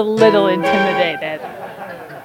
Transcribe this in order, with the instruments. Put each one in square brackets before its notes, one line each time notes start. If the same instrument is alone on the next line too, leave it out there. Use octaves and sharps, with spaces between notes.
[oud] E3 B3 E4
[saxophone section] G#3 A#4 C#5 [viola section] G5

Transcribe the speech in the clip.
little intimidated.